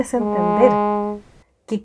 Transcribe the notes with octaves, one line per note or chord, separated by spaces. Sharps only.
G#3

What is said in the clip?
es entender que